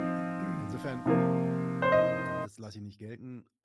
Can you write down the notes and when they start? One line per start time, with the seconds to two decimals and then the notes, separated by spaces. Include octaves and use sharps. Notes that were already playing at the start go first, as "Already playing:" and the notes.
Already playing: F3 C4 D#4
1.06 C3 F3 A#3
1.82 C5
1.92 D#5